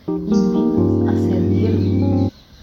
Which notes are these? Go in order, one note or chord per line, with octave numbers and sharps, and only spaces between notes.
F3 D#4 G4
A#3 G4 A#4
A#3 D#4 G4
G2 C#4 F4
A#3
F3
G2
G2
G2 C4
C#4
C4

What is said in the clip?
y menos a servirlo.